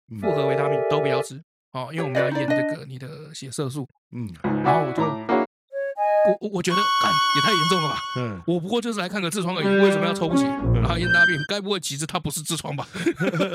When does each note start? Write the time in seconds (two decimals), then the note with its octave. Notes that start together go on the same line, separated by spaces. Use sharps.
0.23 G4 A4 A#4 D5 E5 G#5
1.98 G4 C#5
2.15 F#4 B4 D5 D#5
2.31 D#4 E4 D5
2.48 D4 D#5
4.44 C#2 G#2
4.64 E4 F#4 D5 E5 F#5 G#5
4.98 A2 A#5 D6
5.29 A#3 D4 E4 F#4 G#4 C#5
5.71 C#5
5.97 D#5 G#5
6.69 C#6 F#6
9.59 G3
10.31 C#4
10.64 A#1
11.05 G6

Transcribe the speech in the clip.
复合维他命都不要吃，哦，因为我们要验这个你的血色素，嗯，然后我就我我我觉得干也太严重了吧，嗯，我不过就是来看个痔疮而已，为什么要抽血，然后验大便？该不会其实他不是痔疮吧？